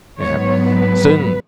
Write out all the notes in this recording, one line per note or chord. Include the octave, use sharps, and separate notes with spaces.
G#2 F#3 B3 C#5
B4